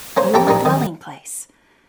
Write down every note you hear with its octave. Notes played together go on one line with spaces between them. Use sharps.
A#3 C#4 C5
F2 G4 A4 E5 A#5 D6
A#1 G3 A#3 D#4
B1 D#3